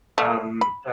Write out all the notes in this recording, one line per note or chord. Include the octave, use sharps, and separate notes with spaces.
A3
B5